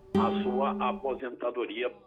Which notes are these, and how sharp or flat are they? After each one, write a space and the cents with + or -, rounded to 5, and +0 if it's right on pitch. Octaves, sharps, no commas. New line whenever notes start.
G#3 +0 G4 +0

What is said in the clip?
a sua aposentadoria